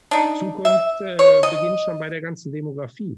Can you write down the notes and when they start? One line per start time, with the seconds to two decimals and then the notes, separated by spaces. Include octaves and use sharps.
0.11 D4 D#4
0.65 E5
1.19 C#5
1.43 D#5